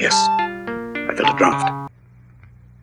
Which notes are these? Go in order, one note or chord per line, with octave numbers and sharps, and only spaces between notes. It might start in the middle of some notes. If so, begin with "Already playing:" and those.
G3 A5
F4
A#3
D4
C#3 A5
G#5
C#3
G5